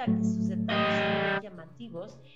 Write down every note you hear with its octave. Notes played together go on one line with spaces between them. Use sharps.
A2 F#3 A3
G3 D#5